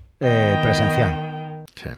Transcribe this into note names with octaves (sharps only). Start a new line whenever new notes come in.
D#3 B3 D#5 G5